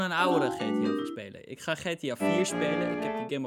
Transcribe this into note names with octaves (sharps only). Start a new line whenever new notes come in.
C#4 D4 G4 D5 F#5
E4 F#4 G5 A5 C6
F5 G#5
G3 A3 D4 F#4 B4
C4 D4 G4 A#4 D#6
E4
G2 A3 D4 E5
A#1 F3 G#4 D5
A3